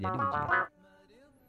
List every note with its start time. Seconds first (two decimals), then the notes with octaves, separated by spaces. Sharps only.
0.04 F#3
0.19 C#4 G#4
0.33 D3
0.49 F#3 B3 F4